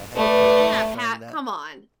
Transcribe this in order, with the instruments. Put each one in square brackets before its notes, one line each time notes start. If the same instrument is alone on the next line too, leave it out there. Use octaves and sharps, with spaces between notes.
[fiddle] A3 [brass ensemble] B4 D5